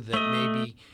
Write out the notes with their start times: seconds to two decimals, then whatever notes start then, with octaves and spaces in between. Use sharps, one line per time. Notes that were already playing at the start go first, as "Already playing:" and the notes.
0.14 A3 D#5